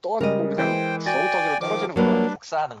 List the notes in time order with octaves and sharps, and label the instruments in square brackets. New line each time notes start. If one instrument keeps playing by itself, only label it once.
[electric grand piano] C#3 G3 G#3 [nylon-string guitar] A#4 D#5
[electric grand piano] E3 G#3 [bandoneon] C5 G5
[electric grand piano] F#4 A6 A#6 [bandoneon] D5 G5 G#5
[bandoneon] D#3 F3 D6
[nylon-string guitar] F#3 A#3 [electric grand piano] G3 B4 [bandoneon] D4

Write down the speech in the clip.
떠안고 그냥 구렁텅이로 떨어지는 거라 폭사하는